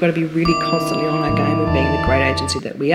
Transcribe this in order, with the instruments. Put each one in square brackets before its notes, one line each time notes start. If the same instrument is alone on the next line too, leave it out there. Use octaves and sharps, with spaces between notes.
[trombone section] D#3 E4 [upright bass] B3 C#4 [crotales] D6
[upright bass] A2 F#3
[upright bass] E2 [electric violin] D5 A5
[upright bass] F2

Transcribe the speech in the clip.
got to be really constantly on our game and being the great agency that we